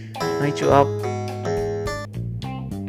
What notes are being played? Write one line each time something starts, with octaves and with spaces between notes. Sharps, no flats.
E2 E4
G#3
B2
E2
D4